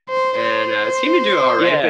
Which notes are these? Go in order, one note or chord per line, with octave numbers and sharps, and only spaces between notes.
C5
C5